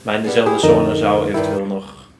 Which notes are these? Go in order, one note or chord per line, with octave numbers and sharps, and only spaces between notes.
G3 B3 G#4
E4 G4 G#4
F2 D3 D#4 A4 A#4
G2 D#3 E4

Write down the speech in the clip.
Maar in dezelfde zone zou eventueel nog...